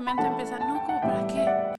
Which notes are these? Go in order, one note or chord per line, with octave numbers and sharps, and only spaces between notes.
B5
E3 A3 C#4 F#5 A5
A5
G5
F#5
A2 E3 G3 B3 E5 G5
E5
D5 F#5